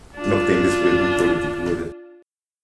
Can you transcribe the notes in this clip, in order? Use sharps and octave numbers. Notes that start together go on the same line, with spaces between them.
D4 F4